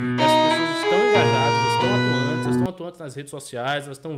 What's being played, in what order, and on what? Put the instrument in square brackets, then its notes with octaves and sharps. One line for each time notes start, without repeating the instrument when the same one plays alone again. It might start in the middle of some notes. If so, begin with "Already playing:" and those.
Already playing: [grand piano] B2
[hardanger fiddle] D#4
E4
G#4
[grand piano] A#2 [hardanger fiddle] A#4
[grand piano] B2 [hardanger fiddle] B4
[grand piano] B2